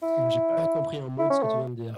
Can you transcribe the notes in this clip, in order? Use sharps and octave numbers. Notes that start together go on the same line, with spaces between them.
E4
E4
C#4
A3